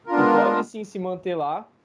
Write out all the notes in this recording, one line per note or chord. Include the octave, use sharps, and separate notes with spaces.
G#3 B3 D4 F4 A#4